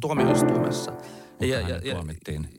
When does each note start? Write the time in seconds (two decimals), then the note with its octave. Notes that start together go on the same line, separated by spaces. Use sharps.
0.17 D2 C3 F3 A3 G4
0.29 D4
0.41 D4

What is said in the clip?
tuomioistuimessa. Mutta ja, ja, ja, tuomittiin.